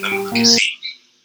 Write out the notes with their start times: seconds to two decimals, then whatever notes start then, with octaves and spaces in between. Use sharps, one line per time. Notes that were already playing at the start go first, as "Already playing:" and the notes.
Already playing: G3
0.12 G4
0.32 A#2 A#3